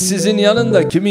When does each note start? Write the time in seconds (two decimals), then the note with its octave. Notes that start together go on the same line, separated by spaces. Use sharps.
0.01 F#3
0.19 B4
0.38 B4
0.57 C3
0.71 A4